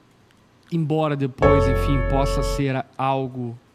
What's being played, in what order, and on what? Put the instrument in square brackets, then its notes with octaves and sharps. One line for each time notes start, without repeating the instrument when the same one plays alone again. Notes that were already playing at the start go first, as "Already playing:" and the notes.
[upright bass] F1 D#2 [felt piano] A4 C#5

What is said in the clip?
embora depois, enfim, possa ser algo